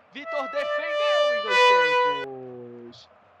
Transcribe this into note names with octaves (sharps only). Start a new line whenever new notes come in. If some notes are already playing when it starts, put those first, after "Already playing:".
E5
D5
D5
B4
B4